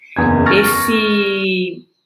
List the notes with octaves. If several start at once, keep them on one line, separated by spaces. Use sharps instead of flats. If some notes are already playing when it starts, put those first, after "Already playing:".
F#1 E2 G#5 G#6
C#6 F6 A6 A#6